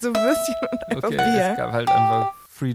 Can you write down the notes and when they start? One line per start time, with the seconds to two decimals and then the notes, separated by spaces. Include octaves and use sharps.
0.15 E5
1.18 F#5
1.87 G4